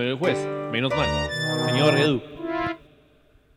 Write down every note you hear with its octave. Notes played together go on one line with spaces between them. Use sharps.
D3 G3 G4
D2 B4 D5 A#5
B2 D#3 A6
E4 F4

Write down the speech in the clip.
vio el juez. Menos mal. Señor Edu.